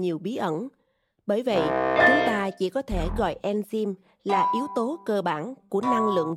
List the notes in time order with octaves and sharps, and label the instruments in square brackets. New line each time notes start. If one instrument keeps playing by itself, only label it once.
[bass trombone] C2
[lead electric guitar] A4 F5 [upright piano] D#5 A6
[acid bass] E1
[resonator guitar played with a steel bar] G3 G5
B2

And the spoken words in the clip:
nhiều bí ẩn. Bởi vậy, chúng ta chỉ có thể gọi enzyme là yếu tố cơ bản của năng lượng